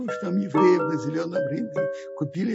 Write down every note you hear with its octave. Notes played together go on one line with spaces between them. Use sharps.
B4 D#5
D#4 G4 A#4 D5 A#5 D6
B4
C#5
G4 C#5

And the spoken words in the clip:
уж там евреев на зеленом рынке купили